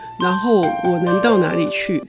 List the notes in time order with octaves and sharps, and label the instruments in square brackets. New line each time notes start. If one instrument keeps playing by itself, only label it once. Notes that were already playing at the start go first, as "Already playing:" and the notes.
Already playing: [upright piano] A5
[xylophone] C6 G6
[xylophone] F5 [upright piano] G5
[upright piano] G5
[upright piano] D5 [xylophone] C6 G6
[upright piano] C5
[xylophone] G4 [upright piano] D5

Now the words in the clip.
然后我能到哪里去？